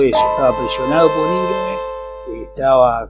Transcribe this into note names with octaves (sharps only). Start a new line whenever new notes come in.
A4 C5 D#5 A5 B5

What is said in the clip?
eso, estaba presionado por irme, estaba